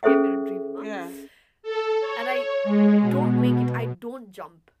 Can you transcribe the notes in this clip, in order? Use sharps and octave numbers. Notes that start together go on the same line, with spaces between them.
C#4 G#4 A4 C5 E5 F#5
A4
C#5
G#3
B2